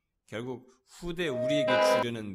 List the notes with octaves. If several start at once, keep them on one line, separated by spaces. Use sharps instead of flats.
D#5
G#3 C4 B4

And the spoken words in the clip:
결국 후대 우리에게 주려는